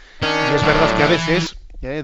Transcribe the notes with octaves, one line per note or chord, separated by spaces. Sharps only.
D#3 C#4 D4
A2 F#3 D5
E3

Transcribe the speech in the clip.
Y es verdad que a veces, ¿eh?